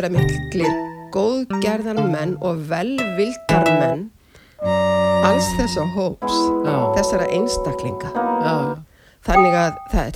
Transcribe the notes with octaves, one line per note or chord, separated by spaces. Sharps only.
D2 B2 D3 G4 A#6
E3 E4 B4 A5 A#5
G3 A#5
D3 A4 F5
E5
E3
E5
F#2 D5 A#5
G#3 B3 E4
F#3 A4
A#3 B3 D#4
G5 G#5 D#6